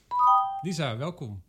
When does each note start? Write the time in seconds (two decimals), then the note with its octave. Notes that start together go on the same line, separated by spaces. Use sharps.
0.11 B5
0.19 D#6
0.27 G5